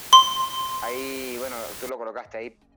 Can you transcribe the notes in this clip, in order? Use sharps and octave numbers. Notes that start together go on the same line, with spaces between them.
C6